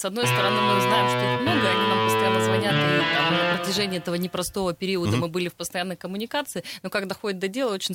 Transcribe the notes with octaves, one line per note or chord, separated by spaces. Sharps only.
B2
A2
D3
E3
F3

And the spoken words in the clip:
С одной стороны, мы знаем, что их много, они нам постоянно звонят, и там на протяжении этого непростого периода мы были в постоянной коммуникации, но когда доходит до дела, очень